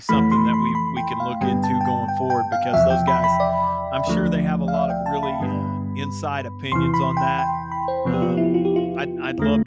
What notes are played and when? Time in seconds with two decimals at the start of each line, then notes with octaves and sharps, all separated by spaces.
0.09 F2 E3 A3 B5
0.31 C6
0.53 B5
0.75 B5
0.97 G5
1.20 F5
1.41 G2 D3 G3 B3 G5
1.64 A5
1.81 G5
1.86 A5
2.08 G5
2.30 G5
2.52 F5
2.74 E2 C3 F3 E5
2.90 G5
3.08 B5
3.24 B5
3.40 D5
4.06 D2 D3 F3 A3
4.68 F5
4.74 E5
4.90 G5
5.06 A5
5.23 B5
5.40 G2 D3 G3 B3
6.72 E2 C3 E3 C6
6.94 B5
7.17 G5
7.39 G5
7.72 B5
7.88 C5
8.05 E2 C3 F3 B3
8.14 G4
8.22 F4
8.37 E4
8.54 F4
8.65 G4
8.76 F4
9.38 E2 D3 A3